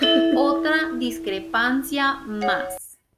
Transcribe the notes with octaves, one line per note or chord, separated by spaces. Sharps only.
E4 A4 E5
C#5 F#5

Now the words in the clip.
Otra discrepancia más.